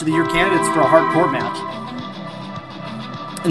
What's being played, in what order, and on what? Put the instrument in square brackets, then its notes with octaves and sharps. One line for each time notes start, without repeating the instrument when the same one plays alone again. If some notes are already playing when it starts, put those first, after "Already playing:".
[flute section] E4 G4 B5 C6